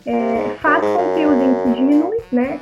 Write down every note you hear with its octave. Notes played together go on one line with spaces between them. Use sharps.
A#2
C3
G#2
F#2
G#2
F#2
F#2
A#2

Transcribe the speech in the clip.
É, faz com que os índices diminuem, né?